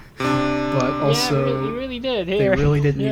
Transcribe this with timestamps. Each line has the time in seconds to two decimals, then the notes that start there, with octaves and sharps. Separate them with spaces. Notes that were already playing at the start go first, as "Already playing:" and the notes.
0.20 C3 D4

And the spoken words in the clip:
but also, we really, really did. they really didn't yeah.